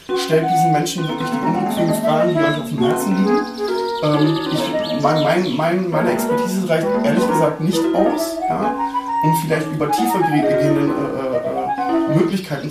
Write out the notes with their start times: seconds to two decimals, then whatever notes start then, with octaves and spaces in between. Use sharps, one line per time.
0.09 C#4 F#4
0.31 E5
0.42 F#5
0.98 C#4
1.09 B3
1.20 C#4
1.32 B3
1.43 G#3 A#5
1.55 G#3 F#5
1.66 A#3
1.77 G#3 D#5
1.88 A#3 D#5
2.03 E5
2.18 D#5
2.33 E4
2.78 A#3 F#4
2.90 C#4
3.00 B3
3.11 C#4
3.23 G#4
3.57 G#4
3.68 F#4 A#4
4.14 D#4
4.24 E4
4.36 D#4
4.46 C#4
4.54 D#5
4.58 B3 C#5
4.73 D#5
4.80 D#4
4.88 D#5
5.03 B3 D#5
5.92 B3 C#5
6.00 A#3
6.05 G#3 B4
6.16 A#3 A#4
6.27 B4
6.83 G#3 B4
6.95 A#3
7.05 A#3
7.17 C#4 B4
7.28 D#4 A#4
7.73 E4 B4
7.84 F#4
7.95 E4 D#5
8.06 D#4
8.18 E5
8.36 E5
8.41 F#5
8.62 C#4 G#5
8.78 A#5
8.93 B5
9.07 A#5
9.52 D#4
9.89 G#5
9.98 E4 F#5
10.09 A#5
10.20 G#5
10.31 F#5
10.38 E5
10.43 G#4 D#5
10.54 F#4
10.66 E4
10.76 D#4
10.87 C#4
11.32 D#5
11.44 E5
11.55 F#5
11.67 G#5
11.78 C#4 F#5
11.89 E4 E5
12.08 D#5
12.12 E4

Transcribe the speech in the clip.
stellt diesen Menschen wirklich die unbequemen Fragen, die euch auf dem Herzen liegen. Ähm, ich, mein, mein, mein, meine Expertise reicht ehrlich gesagt nicht aus, ja, um vielleicht über tiefer gehenden äh, äh, äh, Möglichkeiten